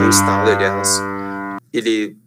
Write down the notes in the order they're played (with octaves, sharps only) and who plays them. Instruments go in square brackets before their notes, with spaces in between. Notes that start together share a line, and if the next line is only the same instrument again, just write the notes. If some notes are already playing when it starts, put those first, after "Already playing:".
Already playing: [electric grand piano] G2